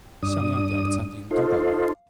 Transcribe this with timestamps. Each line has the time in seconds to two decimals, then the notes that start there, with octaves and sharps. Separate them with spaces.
0.23 G2 D4 D#6
1.31 D#4 F4 A4 C5